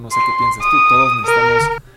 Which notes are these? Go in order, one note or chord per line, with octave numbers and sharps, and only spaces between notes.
C6
D#6
A#4